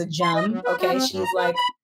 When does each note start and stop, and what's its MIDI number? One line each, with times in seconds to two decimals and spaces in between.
0.22 0.33 84
0.35 0.46 75
0.51 0.60 54
0.64 0.76 71
0.80 0.91 66
0.93 1.05 60
1.11 1.23 43
1.24 1.32 82
1.37 1.50 71
1.55 1.68 83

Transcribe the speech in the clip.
a gem. Okay. She's like